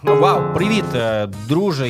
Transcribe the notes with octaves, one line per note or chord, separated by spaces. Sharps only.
D3 G#4
F2
F2